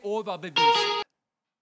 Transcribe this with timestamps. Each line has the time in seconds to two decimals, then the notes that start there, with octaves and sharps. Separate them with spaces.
0.57 A#4
0.75 G#4